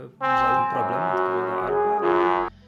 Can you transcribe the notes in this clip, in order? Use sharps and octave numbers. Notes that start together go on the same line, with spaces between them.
C4 G#5
F#2
F#4
G#4
F#2 F4